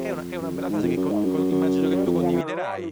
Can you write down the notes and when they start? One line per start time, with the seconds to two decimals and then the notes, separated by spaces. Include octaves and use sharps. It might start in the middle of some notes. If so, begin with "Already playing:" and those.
Already playing: F2
0.41 F#2
0.49 F2
0.56 F#2
0.70 G#2
0.82 F2
0.97 F#2
1.10 G#2
1.24 F#2
1.37 F#2
1.51 F#2
2.06 F2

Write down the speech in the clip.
Che è una, che è una bella frase che co- Insomma, co- immagino che tu recitano ruoli condividerai.